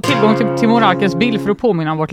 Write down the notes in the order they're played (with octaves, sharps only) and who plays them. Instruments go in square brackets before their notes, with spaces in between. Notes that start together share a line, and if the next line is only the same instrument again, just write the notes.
[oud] C#3 F3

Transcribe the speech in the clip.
tillgång till, till monarkens bild för att påminna om vårt